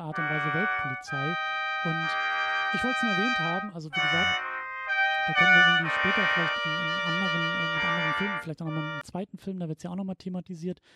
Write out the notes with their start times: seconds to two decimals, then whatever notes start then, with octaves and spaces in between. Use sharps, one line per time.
0.13 A#3 F#4 D5 F#5
1.08 D#5 G5
2.02 A#3 D#4 G4
3.92 C4 D#4 F#4 D5 F#5
4.40 C5 D#5
4.88 D#5 G5
5.35 D5 F#5
5.82 A3 C4 D#4 A#4 D5
7.72 G3 A#3 D4
8.67 A#4 D5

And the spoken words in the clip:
Art und Weise Weltpolizei. Und ich wollte es nur erwähnt haben, also wie gesagt, ja. Da können wir irgendwie später vielleicht in, in anderen, äh, mit anderen Filmen, vielleicht auch nochmal im zweiten Film, da wird es ja auch nochmal thematisiert.